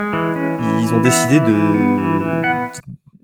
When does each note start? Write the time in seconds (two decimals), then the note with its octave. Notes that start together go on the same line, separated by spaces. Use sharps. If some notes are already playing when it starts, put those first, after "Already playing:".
Already playing: G#3
0.13 E3
0.36 C#4
0.59 E3
0.82 E3
1.04 B3 E5
1.28 E3
1.51 E3
1.74 B3
1.98 E3
2.21 E3
2.43 B3 F#5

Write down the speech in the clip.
ils ont décidé de,